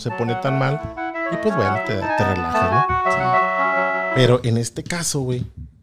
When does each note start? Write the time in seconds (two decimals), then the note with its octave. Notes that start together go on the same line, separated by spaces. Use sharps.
0.09 F#3 A5
0.27 F#3 F#5
0.44 A3 F#5
0.62 A3
0.79 E4
0.96 E4 F#5
1.14 E4 E5
1.25 C#5
1.31 A3 D#5
1.49 C#4 C#5
1.64 F#3 F#5
1.75 E5
1.84 E4
2.01 D#4 A5
2.09 G#5
2.17 B3 A5
2.36 B3
2.54 A3 A5
2.71 F#4 G#5
2.89 F#4 F#5
3.05 F#3 E5
3.20 F#4 F#5
3.33 E5
3.41 F#3
3.58 C#4
3.76 F#3
3.93 F#3
4.11 E4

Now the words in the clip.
se pone tan mal y, pues, bueno, te, te relajas, ¿no? Sí. Pero en este caso, güey,